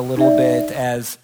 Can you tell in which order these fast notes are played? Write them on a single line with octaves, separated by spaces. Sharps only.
D#4 E5 D5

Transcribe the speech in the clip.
little bit as